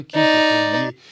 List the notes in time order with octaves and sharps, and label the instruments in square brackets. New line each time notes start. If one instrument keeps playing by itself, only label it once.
[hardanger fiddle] D#4 D5